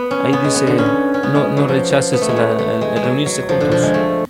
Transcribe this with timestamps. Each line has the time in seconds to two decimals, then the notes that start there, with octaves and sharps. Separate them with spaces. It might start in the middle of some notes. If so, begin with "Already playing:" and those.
Already playing: B3
0.11 C#4
0.33 B3
0.44 G#3
0.56 B3
0.67 D3
0.78 C#4
1.14 C#4
1.23 B3
1.35 G#3
1.57 F#3
1.68 F3
1.91 F3
2.13 B3
2.21 A3
2.29 G#3
2.36 A3
2.58 A3
2.81 G#3
2.96 G#3
3.04 F#3
3.26 F#3
3.49 F3
3.61 D3
3.71 F3
3.83 G#3
3.94 A3